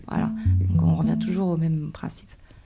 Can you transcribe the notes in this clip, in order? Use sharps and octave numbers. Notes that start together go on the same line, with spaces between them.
A3
F#2
E3
A3